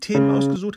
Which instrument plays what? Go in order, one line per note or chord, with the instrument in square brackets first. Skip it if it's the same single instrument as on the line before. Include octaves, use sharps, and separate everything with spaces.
[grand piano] C#3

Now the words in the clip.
Themen ausgesucht?